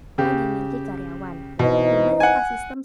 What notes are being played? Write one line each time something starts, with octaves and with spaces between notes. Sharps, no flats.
C#3 G4
B2 E3 C4 D#4
F#5 G#5